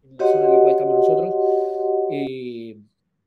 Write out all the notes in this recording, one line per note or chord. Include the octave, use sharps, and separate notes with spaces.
F#4 G4 C#5 D#5 F#5 C6